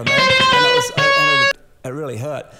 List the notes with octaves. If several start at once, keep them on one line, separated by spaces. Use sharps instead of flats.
C#5
C5
C5
C5
B4
C#5